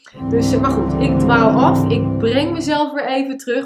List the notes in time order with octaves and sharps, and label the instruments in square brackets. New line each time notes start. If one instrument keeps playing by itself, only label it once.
[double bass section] C#2 G#2 D3 E3 G3 C4